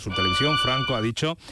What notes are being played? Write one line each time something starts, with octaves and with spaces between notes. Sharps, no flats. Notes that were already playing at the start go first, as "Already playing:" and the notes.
D6 F#6